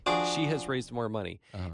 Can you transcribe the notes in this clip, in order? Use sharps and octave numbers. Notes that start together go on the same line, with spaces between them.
F3 D4 F4 F#4 G#4 D6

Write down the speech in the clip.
She has raised more money, Uh-huh.